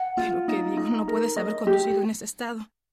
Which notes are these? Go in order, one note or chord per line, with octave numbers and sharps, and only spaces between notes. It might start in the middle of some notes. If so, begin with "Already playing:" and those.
Already playing: F#5
F4
D#4
D#4
A#4
D#5
G4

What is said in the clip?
pero qué digo, no puedes haber conducido en ese estado.